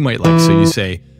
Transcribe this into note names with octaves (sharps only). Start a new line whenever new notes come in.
E3